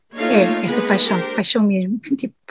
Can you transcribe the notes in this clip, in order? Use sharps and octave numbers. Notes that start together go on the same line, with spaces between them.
A3 A#3 D#4 F4 C#5 F5
G#3 A#3 B3 D#4 B4
D4 G4 A#4 C5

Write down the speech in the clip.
É, esta paixão, paixão mesmo, tipo